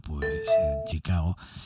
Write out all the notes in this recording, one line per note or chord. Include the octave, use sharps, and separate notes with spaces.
A4
E5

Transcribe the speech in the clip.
pues en Chicago,